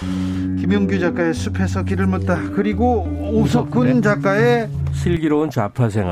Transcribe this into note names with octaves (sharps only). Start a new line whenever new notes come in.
F#2
F#2
G2
B3
F#2
F#2
G2
D4
E2
D4
D3
D3
C#3
C#3
E2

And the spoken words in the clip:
김용규 작가의 숲에서 길을 묻다. 그리고 오석훈 작가의 슬기로운 좌파 생활.